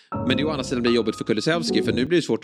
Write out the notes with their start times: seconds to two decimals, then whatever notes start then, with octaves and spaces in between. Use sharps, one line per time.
0.12 F#1 G#2 A#3 C#5 A#5 E6
0.29 G1 C#2 C5 D#7
0.87 D#6
1.53 A#3
1.67 F#3 G3 B3 F#4
1.84 A#1 E2